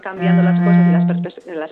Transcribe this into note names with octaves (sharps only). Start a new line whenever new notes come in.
F3
F3